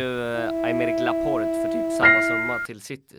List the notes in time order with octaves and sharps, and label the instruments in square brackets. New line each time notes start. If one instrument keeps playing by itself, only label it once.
[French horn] E4
[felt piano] F6 A#6 C7